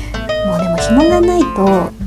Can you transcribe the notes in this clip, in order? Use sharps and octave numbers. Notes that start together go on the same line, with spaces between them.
A3
D#5
E5
D3
D#5
A4
F3
E3